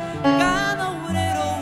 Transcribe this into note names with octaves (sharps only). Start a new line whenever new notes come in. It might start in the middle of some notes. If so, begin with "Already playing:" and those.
C#4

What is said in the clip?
Cada obrero